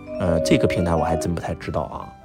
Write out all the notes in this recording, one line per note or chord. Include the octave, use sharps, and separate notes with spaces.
B3 D#5
E5
C#5 D#5
D#4 F#4
B3 D5 E5
F#5
D#5 F5
D#4 F#4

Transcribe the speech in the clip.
呃，这个平台我还真不太知道啊。